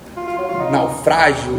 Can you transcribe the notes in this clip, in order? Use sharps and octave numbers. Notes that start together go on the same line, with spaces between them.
F4
F4
F#3
F4
D#4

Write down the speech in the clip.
naufrágio,